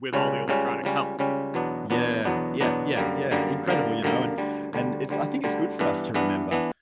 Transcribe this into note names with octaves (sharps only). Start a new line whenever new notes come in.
C#2 C#3 G3 C#4
C#2 C#3 G3 C#4
C#2 C#3 G3 C#4
C#2 C#3 G3 C#4
E2 B2 F#3 B3 D4
E2 B2 F#3 B3 D4
E2 B2 F#3 B3 D4
E2 B2 F#3 B3 D4
F#2 D3 G3 A#3
F#2 D3 G3 A#3
F#2 D3 G3 A#3
F#2 D3 G3 A#3
D2 D3 G3
D2 D3 G3
D2 D3 G3
D2 D3 G3
G2 E3 B3 D4
G2 E3 B3 D4
E3 B3 D4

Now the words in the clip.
with all the electronic help. Yeah, yeah, yeah, yeah. Incredible, you know, and and it's I think it's good for us to remember